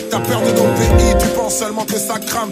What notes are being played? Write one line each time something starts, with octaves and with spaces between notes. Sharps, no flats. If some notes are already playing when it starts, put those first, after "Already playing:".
A#2
G3 C4 F4
A#2
G3 C4 F4